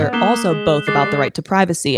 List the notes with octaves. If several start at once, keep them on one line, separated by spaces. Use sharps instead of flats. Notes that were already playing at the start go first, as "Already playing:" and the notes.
B3
A#3 D#6 F#6 B6 E7 G7
G#3
G#3 D6 F#6 A6 C7
G3
G#3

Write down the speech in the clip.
they're also both about the right to privacy.